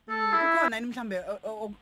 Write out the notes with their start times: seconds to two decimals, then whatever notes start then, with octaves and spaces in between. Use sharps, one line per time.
0.10 A4
0.34 E4